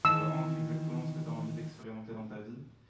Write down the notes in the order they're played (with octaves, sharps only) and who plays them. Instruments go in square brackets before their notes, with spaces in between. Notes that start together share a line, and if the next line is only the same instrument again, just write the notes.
[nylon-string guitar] D#3 E3 [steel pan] E6